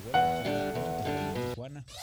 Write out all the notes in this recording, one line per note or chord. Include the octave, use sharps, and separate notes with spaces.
E2 F#5
D3 G3 D4
E2
D3 G3 D4
B2